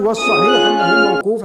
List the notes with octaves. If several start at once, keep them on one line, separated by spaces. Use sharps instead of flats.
C#4 F4 G#4 D#6
F#6
F6